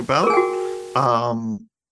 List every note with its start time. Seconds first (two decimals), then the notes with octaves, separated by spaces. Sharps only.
0.23 A#4
0.27 G#4
0.30 G#5
0.33 G5
0.37 F#4